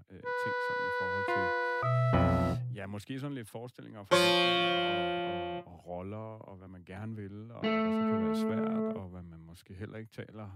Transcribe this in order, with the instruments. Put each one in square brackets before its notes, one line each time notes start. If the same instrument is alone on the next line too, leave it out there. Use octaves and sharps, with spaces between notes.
[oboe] B4
[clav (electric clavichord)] F4 [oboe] B4
[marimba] B2 [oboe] E5
[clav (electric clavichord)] B1 F2 B4
[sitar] F3 F4 C#5
[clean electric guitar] A3